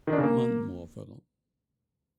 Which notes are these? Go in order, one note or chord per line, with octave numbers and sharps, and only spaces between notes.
D#3
D4
C#3
A#3